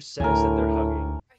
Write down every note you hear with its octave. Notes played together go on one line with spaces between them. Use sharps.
D2 A2 A#4 G#5